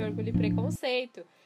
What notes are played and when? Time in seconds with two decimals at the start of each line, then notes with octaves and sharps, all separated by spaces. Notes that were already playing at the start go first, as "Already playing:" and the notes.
Already playing: A2 F3 A#3 D4
0.34 A2 F3 A#3 D4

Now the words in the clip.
orgulho e preconceito.